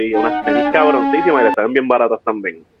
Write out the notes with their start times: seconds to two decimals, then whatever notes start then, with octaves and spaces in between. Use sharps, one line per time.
0.14 D#4 G5
0.29 F#5
0.44 D4 F#5
0.54 F#5
0.65 G#5
0.72 C#4 A5
0.80 G#5
1.35 A5